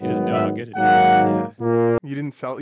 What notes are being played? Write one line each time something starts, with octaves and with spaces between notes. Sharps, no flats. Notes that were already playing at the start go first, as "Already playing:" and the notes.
Already playing: G#2 D#3 F#3 B3
E5
G#2 D#3 F#3 A#3 F#5
A#2 A#3